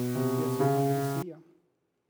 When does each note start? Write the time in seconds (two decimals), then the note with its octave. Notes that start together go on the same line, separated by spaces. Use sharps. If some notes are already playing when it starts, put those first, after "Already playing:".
Already playing: B2
0.15 C3
0.60 C#3